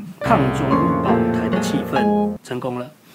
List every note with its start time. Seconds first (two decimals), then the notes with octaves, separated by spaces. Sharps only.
0.21 C2 A2 C#3 D5
0.71 F2 A#3 C#4 D4 C6 C#6
1.05 A#2 A3 A#3 G4 A4
1.53 F2 F#3 G#3
1.96 G#3 G#5